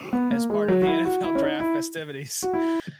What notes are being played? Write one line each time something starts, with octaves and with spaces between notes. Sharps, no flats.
B3
A#3
G#3
F#3
F#4
E4
F#4
E4
C#4
D#4
E4
F#4
E4